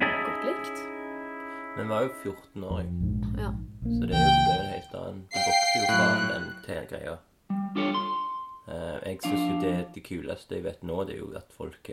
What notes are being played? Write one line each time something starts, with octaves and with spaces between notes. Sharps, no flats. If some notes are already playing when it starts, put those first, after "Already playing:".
C#4 D#4 E4 G#4 D#5 A5
F2
A#1 G#2
A#1 A#3
C#2 E3 A#3 G5
F5 G5 C7
A2 F#3 F#6
G3
D4 F4 G4 A4 B4 C#5
C6
F3 D4 F5